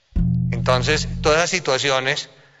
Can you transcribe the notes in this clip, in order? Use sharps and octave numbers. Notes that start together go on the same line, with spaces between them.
E1 F3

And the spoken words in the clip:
Entonces, todas esas situaciones